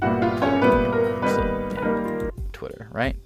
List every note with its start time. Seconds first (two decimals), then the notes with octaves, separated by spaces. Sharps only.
0.02 A#2 G3 B3 E4 F#4 F#5
0.22 F4 F5
0.42 C#4 C#5
0.62 A#2 G3 B3 E4 B4
0.92 A#4
1.22 D#3 G3 A#3 B3 D#4 B4
1.77 B4
1.82 D#3 G3 A#3 D#4 A#4